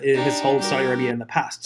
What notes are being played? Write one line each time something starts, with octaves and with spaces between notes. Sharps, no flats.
D4 D#4 G4
G3 F#4 G4 A#4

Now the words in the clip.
has held Saudi Arabia in the past.